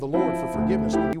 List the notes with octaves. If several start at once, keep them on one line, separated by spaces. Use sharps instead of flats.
F3 C4 E4
D2
E4 G4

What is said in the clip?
the Lord for forgiveness when you